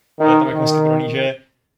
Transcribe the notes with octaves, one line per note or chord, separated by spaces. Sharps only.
D#3
D#3